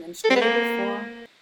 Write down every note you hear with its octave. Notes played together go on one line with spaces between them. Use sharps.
A4
C4
B3
A#3